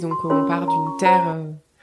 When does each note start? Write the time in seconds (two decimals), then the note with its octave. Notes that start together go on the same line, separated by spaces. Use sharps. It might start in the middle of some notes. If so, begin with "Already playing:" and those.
Already playing: F#4
0.11 C6
0.30 C#4 F4 A#4 C#5 C6
0.68 A#5
0.87 C#6
1.05 F4 C5 A#5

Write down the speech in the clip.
Donc, on part d'une terre euh,